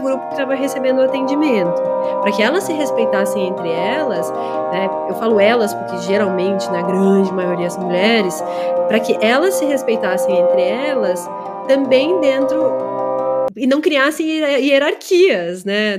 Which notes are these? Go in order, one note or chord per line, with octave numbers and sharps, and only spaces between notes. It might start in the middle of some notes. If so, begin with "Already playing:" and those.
Already playing: D#3 A#3
F4
D#3
C4
G4
D#4
G3
C4
G4
D#4
G3
G3
G4
D#4
C3
G3
G4
D#4
C3
A#3
D#3
G4
D#3
A#3
D#3
G4
D#3
A#3
A#2
F4
A#2
A#3
A#2
F4
A#2
G3
D#3
A#3
D#3
G3
D#3
A#3
D#3
D#4
F3
G4
F3
D#4
F3
G4
F3
D#4
F3
G4
F3
D#4
F3
G4
F3
G3
G4
D#4
C3
G3
G4
D#4
C3
G3
G4
C4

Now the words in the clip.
grupo que estava recebendo o atendimento. Para que elas se respeitassem entre elas, né, eu falo elas porque geralmente, na grande maioria são mulheres, para que elas se respeitassem entre elas, também dentro e não criassem hierarquias, né?